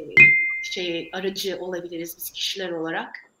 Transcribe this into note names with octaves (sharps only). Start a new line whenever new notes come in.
C7 D#7